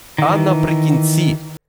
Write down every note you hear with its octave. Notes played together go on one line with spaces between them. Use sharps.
D#3 E3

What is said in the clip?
А наприкінці